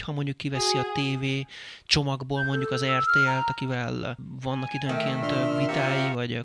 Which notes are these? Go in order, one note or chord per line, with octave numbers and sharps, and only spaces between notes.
F#4 G#4
G6
A4
E6
F6
A#5
G#5
D#3 A3 E5
A#2 D4 C6 F6
C4 F4 G4 F5 A#5 C#6